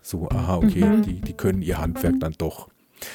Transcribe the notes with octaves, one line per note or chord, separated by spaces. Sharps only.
B2
E3
F3
A3
G#3
A3
A3
A3
A#3
B3
C4
C4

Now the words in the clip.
So, aha, okay, mhm. die, die können ihr Handwerk dann doch.